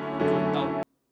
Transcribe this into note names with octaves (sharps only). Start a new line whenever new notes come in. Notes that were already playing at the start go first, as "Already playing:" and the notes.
Already playing: D3 F#3 A3 C#4 E4
D3 F#3 A3 C#4 E4